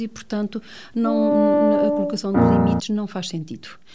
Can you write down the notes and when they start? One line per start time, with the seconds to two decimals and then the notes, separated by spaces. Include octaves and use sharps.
1.05 D4
2.34 F2 A#2 A#4